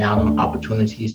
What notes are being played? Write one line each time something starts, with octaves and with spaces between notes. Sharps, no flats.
D#2 D#3 A3 D4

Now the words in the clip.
out on opportunities